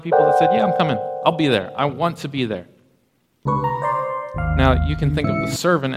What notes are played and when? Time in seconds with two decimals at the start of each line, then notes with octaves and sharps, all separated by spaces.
0.12 A4 A#4 C5 D5 F#5 G5
3.45 C#2 C3 D4 B4 C#6
3.64 A#5
3.82 C5 D5 C6
4.34 G#1 D#2 F5
5.03 D3
5.24 G#2 C3 E3 C#4 E5 C#7